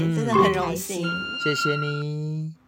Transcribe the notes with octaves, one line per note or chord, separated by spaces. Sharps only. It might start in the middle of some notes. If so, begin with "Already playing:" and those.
G4 C6 C#6
F6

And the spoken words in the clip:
嗯真的很开心，谢谢你。